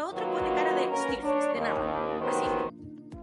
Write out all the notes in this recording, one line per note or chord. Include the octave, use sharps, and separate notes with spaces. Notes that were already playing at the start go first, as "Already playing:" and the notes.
D#3 F#3 A#3 F4 F#4 B4
C#4 A#4 B4
D4 C#5
D#2
D#3 E3 F#3 B3 G4 C5